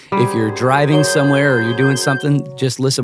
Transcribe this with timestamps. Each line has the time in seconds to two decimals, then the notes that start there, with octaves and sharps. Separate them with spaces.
0.12 F#2 G3 G#4 C5
0.92 F#3 G6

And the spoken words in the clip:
If you're driving somewhere or you're doing something, just listen.